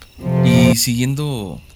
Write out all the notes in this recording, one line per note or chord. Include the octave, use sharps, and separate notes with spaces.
F2 C3 F3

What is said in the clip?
y siguiendo